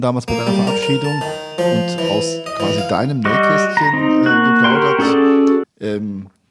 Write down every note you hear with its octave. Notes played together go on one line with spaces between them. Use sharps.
A#3
G3
A#4
A#4
A5
D#3
F3
E3
D#5
E3
F5
G3 F#4 D#5 D6
A#5
C4 D#4
A#3 F#4 F#6
F#4 G4 A#4 G5 C6
C#4 F#4 G#4 A4 D5